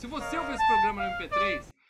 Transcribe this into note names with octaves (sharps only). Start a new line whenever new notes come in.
A#4 C#5 D#5 F5
A5
F5
D5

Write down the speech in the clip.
Se você ouvir esse programa no MP3,